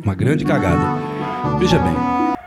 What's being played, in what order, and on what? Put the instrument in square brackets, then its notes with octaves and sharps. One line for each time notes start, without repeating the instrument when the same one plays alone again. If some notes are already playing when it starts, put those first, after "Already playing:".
Already playing: [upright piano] E3
G1
[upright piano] G2 [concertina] F#4
[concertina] F#4 A4
[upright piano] G1 [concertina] F#4 A4
[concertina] B3
[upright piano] D3 [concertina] A3
[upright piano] F#3 [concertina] B3
[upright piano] D2 [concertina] D4
[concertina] D4
[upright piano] E1 [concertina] C#4
[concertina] B3
[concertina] B3 [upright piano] C#4
[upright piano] E4